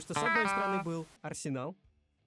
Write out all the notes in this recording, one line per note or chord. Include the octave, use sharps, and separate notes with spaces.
D3
E4
D#4
G3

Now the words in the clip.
что с одной стороны был Арсенал,